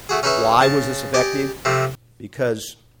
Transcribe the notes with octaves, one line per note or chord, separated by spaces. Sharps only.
A3 F#4 G#4
C#4 D#4 G#4 B4 E5 C#6
C#3 A5
G4 D5 D#5 G5 G#5
C3 F3 A3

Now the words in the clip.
Why was this effective? Because